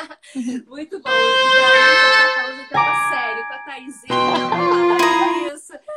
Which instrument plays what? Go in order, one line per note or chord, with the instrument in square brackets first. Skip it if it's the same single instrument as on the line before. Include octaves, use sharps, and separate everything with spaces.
[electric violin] C5
[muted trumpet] A4
[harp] G#5 A#5 D6
[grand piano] B2 C6 G7 [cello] G5
[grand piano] F3 [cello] F4
[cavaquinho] E4 A#5 [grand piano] D#6 D#7